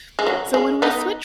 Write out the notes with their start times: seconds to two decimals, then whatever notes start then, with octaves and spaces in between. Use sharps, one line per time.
0.19 G#3
0.27 F#3
0.54 G#3
0.82 B3 D#4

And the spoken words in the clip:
So when we switch